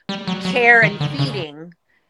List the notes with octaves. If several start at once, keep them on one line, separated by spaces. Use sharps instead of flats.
G3
F#3
F#3
D#3
D3
C#3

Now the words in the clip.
care and feeding